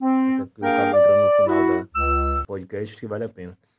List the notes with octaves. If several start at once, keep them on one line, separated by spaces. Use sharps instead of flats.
C4
A#3 D4 G#4 A#4 F5 G5
D5
E4 F#4
C#2 E6